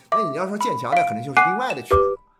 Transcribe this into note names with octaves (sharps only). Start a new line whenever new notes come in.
E5 D6
B5
F5 D7
F#5 G#5 D6 F#6 C7 D#7
E7
G4 B4 D6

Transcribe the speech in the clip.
那你要说剑桥，那可能就是另外的曲子了